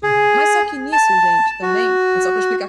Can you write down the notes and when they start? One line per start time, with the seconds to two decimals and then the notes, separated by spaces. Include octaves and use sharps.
0.03 G#4
0.93 A5
1.62 F#4